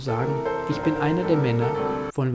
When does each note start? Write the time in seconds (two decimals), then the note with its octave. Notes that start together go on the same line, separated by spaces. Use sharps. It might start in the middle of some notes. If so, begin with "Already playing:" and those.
0.08 A4
0.19 C3 E3 A3 A#4
0.45 A4 C5
0.71 A2 F3 A3 D4 A#4
0.83 C5
0.96 A#4
1.23 C2 C3 G3 C4 A4
1.36 A#4
1.49 A#4
1.62 A4
1.75 D2 C3 G3 C4 A4